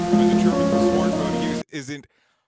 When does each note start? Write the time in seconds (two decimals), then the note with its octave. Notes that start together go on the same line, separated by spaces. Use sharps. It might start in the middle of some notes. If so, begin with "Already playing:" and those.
Already playing: F3
0.13 F3
0.33 F3
0.52 C#4
0.72 F3
0.92 F3
1.13 D#4
1.32 A#3